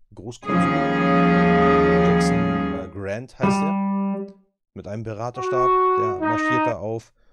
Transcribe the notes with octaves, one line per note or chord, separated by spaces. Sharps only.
D#2 F3 G3 C#4 G#4
G3
F#4
D#4